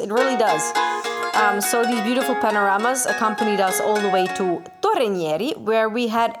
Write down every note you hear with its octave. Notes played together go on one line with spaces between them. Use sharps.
B3 F#4 A#4
A#3 F4 G#4
A#3 F4 G#4 B4
A#3 F4 G#4
F5
A#3 F4 G#4 F#5
B3 F#4
F#5
B3 F#4 F5
C#4 G#4 F5
C#4 G#4 A#5
B3 F#4
B3 F#4 G#5
A#3 F4 G#4
A#3 F4 G#4
C#4 F#4 F#5
C#4 F#4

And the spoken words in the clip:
It really does. Um, so these beautiful panoramas accompanied us all the way to Torrenieri, where we had